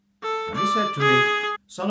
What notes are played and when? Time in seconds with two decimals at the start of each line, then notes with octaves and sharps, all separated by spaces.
0.23 A4
0.55 D5
0.99 G#4